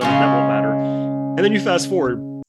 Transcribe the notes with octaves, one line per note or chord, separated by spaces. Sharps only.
C#3 G#3 C#4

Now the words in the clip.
That, is, that won't matter. And then you fast forward.